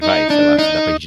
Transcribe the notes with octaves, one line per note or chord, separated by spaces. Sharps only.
D#4
D4
D#4